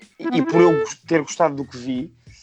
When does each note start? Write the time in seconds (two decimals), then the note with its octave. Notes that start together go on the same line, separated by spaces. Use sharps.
0.24 E4
0.31 B3
0.38 C4
0.46 E4
0.53 A4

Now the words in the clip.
e, e por eu ter gostado do que vi,